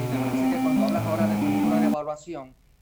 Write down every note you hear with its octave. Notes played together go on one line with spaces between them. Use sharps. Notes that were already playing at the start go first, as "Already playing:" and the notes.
Already playing: B2
C4
C4
C4
G#3
A2
G#3
D4
A3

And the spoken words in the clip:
Y me parece que cuando hablas ahora de cultura de evaluación,